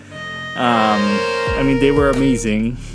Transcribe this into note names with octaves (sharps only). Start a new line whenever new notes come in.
D#5
A#3 C#4 C5
A#4